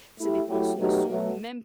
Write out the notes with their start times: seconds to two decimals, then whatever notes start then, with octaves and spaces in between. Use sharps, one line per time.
0.18 A3 E4 G4
0.48 F#3 A3 E4 G4
0.78 B2 F#3 A3 D#4 G4
1.08 B2 F#3 A3